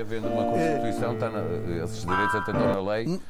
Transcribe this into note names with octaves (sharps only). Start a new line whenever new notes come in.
A#3 D4 F4
A2
B5 D6 E6 F6 G6
F#1 G2 B3 D4 D6